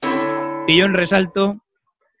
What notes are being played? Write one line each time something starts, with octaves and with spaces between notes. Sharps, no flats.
D3 C4 E4 A4 C#5